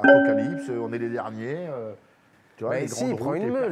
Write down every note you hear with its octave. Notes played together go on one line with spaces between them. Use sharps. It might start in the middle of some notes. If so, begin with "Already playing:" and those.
C#4 C#5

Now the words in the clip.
Apocalypse, euh, on est les derniers. euh, tu vois, les si, grandes prends routes, une meule.